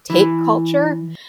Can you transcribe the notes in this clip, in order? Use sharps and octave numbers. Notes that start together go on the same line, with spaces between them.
E3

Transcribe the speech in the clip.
take culture.